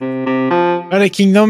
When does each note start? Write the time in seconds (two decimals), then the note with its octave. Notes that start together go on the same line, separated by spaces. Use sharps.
0.01 C3
0.26 C3
0.50 F3